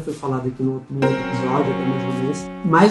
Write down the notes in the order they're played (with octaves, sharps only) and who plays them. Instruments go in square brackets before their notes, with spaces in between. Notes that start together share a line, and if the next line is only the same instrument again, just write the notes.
[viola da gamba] F#3 C#4 [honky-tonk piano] C4 A#4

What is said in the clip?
foi falado aqui no, no outro episódio, até mesmo nesse, mais